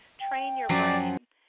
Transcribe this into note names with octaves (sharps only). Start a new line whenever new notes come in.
G5
F#2 F3 F#3 D5